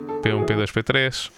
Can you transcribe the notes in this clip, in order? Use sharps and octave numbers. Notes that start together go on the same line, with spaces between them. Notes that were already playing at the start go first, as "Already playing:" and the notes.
Already playing: E2 D3
A4
G#4
F#4
E3 G#4